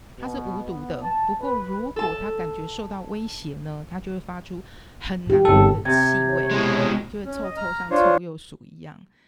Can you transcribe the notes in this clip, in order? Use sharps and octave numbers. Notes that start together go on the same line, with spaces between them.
B2
B3
A5
B4
A4 A5
A#2 G4
G1 A4
C3 G#6
C#5
B2 G#3
C#4
D#5
A#5 F6
D4 F4 C5 C#5